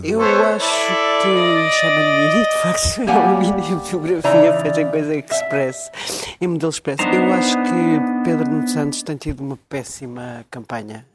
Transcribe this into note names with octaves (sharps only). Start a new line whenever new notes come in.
B3 A4 C5 C#5
E4 A4 D5
D#5
G3 A#3 G4 D5 F#5 G#5
C#3 E3 D#4 D5 E5 A#5
E5
B3 D4 D#4 C5 A#5